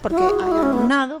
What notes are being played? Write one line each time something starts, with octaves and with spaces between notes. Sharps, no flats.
E4
F#4
G#4
F#4
E4
C#4
B3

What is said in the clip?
porque hai alumnado,